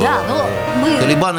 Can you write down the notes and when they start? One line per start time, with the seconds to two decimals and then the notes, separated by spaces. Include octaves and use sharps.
0.14 D5
0.23 A#2 C5
0.35 D5
0.46 C2 D#5
0.57 A#4
0.67 G2 D#4
0.82 D4
0.89 A#3
0.97 D#4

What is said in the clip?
да, э, мы... Талибан